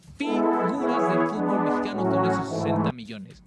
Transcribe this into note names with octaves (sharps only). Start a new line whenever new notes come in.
G#3 B3 E4 A4
E3 B3 E4 G#4 C#5
G#3 B3 D4
A2 F#3 C#4 F#4
G#2 E3 A3